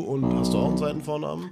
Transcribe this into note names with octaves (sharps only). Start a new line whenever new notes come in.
B1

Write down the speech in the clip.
und hast du auch einen zweiten Vornamen?